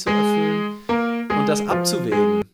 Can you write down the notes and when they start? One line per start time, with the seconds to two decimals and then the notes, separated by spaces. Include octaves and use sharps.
0.07 G#3 G#4
0.89 A#3 A#4
1.30 G#3 G#4
1.71 F3 F4
2.12 G#3 G#4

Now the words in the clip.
so erfüllen und das abzuwägen.